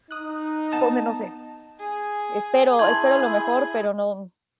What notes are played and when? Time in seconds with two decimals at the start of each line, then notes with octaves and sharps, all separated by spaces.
0.11 D#4 D#6 F#6
0.72 B3 A5 D#6
1.79 G#4
2.79 E4 G#4 A5 C6 G6 G#6 F#7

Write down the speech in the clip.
donde no sé. Espero, espero lo mejor, pero no,